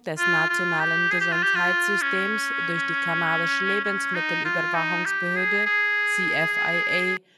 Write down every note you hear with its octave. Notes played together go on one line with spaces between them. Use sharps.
F4
F4
G4
G#4
G4
F4
G4
F4
C#4
C#4
D#4
F4
D#4
G4
G#4
G#4